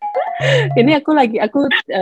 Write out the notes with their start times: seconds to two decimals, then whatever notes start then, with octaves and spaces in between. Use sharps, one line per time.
0.02 G#5
0.15 F#5
0.27 F5
0.40 C#3 D#5
0.71 F5